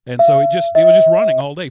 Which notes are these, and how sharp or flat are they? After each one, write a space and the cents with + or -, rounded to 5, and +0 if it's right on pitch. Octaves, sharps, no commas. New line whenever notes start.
E5 +45
E5 -45